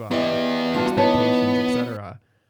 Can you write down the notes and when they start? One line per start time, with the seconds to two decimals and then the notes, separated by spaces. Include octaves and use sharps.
0.11 B3 E4 G4 D5 D#5
0.74 G3 D4 F4 F#4
0.97 E3 B3 D#4 C#5 A5